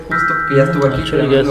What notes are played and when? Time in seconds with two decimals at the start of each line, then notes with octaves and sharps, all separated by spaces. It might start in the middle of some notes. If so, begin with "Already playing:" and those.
0.11 E6 F6 G6 A#6 B6